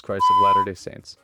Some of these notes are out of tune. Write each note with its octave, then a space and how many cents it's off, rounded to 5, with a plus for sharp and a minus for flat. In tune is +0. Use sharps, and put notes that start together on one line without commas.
B5 +30